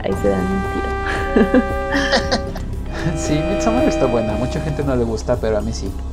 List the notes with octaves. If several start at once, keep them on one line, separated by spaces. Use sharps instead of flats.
G4
C#5
E3 D#5 G5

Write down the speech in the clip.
Ahí se dan un tiro. Sí, Midsommar está buena. Mucha gente no le gusta, pero a mí sí.